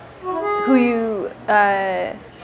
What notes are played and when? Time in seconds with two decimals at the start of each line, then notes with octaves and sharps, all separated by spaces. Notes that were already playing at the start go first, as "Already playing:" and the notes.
0.22 F#4
0.31 E4
0.41 G#4